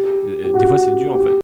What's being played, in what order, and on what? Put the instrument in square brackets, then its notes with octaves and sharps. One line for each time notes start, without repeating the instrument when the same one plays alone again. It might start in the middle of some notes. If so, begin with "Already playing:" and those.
Already playing: [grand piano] G4
G4
F#4
G4